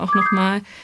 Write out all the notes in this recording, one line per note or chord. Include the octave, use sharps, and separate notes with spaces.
D6 D#6 G6 G#6 C7